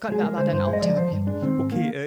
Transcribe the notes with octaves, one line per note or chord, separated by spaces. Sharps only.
G#3 G#4
G#3 A#4
D3 C5
G2 C5
G#3
D#5
F3 D5
F3 C5
G2
G#3 D4
D#3 C4
G#2
D#3 A#3